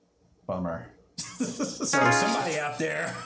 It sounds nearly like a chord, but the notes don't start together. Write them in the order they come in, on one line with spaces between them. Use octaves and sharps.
C#4 D#4 G#4 F4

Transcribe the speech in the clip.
Bummer. So somebody out there,